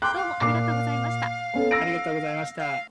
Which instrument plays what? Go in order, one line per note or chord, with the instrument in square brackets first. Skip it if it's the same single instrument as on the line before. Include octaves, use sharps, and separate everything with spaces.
[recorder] G5 [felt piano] C6 D6 F#6
[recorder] F5
[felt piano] A#2 D6 C7
B3 C#4 A4
E6 A#6 D7
[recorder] F5